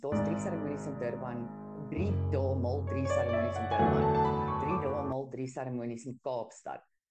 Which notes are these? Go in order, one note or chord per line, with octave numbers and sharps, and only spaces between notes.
G#1 G#2 G#3 D5
F#1 F#2 C#3
C#5
C#5
D5
D5
E5
F#5
G#5
E2 D3 F#3 A3 F#5
A5
A5
B5
C#6
D6